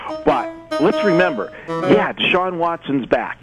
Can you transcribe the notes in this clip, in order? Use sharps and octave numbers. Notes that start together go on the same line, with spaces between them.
D#4
E4
D#4
D#4
E3
F#3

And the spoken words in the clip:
But let's remember, yeah, Deshaun Watson's back.